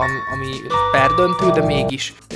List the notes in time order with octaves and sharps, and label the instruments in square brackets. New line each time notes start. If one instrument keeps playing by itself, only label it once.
[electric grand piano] C#6 A6 A#6
[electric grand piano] B4 A#5 [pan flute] D6
[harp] C2 F3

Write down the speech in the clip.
ami perdöntő, de mégis